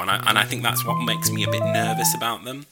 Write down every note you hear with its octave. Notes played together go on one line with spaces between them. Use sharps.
B2
B2
B2
B2
D6
E3 C6
E3
A2
A2 D5
E3 E5
F5
E3
G5
E3 A5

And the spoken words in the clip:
And I, and I think that's what makes me a bit nervous about them.